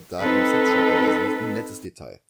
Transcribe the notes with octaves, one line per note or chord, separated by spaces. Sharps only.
C4 D#4 A4 B4